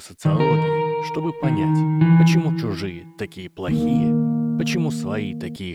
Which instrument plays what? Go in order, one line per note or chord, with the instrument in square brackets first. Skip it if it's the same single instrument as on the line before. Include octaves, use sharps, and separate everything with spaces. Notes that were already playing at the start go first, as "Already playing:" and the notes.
[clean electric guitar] D#3
A#4
D#3
E3
[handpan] D#3 A#3